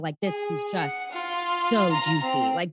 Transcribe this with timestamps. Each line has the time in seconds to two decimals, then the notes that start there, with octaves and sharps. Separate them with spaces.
0.22 G#4
0.76 F#5
1.09 F4
1.90 A#5
2.22 C4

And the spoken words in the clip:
like this who's just so juicy, like